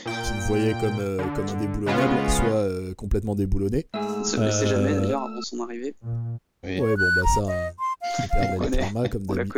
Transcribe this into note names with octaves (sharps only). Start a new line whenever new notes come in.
A#2 G5
D3
C#3 G#3 B3 C#4 F4
G#2 A3 G#4 E6
A#2
C#5
F#6
A#5
D#5
C6
F5
F5